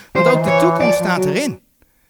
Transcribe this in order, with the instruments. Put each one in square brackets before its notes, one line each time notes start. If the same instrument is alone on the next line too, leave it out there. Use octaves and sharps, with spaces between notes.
[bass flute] F3 [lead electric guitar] C5
[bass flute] E3
D#3
E3
[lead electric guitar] C#5
[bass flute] F3 [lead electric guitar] D5
[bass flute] F3
F#3